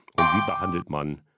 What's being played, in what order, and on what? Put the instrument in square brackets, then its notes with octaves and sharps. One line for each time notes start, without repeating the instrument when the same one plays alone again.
[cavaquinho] G5 C6 D6